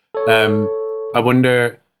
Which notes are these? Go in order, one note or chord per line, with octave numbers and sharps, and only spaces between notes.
A4 C#5